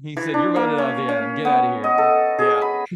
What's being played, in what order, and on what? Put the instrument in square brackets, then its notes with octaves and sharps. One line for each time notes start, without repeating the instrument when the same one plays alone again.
[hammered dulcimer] E3
D4
A#3
C#4
C#4
B3
D#5
A4
G#4
B5